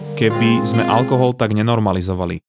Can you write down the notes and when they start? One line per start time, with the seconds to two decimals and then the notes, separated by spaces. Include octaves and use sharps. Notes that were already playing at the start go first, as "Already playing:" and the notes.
Already playing: D3 G3 A#3
0.30 A#2 G#3 C4 F4
0.74 F4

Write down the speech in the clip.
keby sme alkohol tak nenormalizovali.